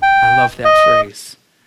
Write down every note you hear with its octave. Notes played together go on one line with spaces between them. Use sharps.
G5
D#5